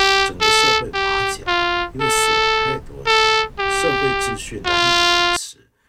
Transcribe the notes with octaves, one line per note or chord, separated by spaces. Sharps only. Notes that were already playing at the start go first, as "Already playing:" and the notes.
Already playing: G4
A4
G4
F4
A4
A4
G4
F4